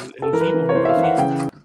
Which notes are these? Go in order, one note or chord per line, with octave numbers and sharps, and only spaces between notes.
A4
E3 A#4
B4
A#4
E3
C#5
E3 C5
E5
F5
E3
F#5
C#3 G5